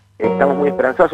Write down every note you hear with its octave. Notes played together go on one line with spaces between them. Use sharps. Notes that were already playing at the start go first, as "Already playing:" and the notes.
F#3 A#4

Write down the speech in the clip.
estamos muy esperanzados.